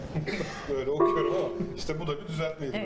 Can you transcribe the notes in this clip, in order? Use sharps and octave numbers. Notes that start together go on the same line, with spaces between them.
F4 G4 G#4 E5